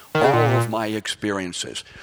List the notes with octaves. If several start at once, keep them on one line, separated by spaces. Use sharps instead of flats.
D#3
C#3
A#2